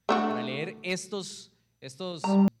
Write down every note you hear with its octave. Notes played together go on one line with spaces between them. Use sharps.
A3 D4 F#4
G3 A#5